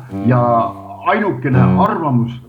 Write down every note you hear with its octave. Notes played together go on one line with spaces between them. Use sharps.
G2
F#2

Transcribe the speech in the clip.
ja ainukene arvamus